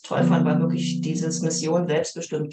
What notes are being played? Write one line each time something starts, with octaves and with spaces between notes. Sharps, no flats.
D3 F3 B3